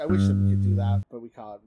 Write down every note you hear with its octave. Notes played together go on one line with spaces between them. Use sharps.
G2